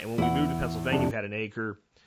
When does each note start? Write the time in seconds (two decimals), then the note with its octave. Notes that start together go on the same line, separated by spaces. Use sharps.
0.18 E2 E4 F#5
0.92 F2 C3 D4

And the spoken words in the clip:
And when we moved to Pennsylvania, we had an acre.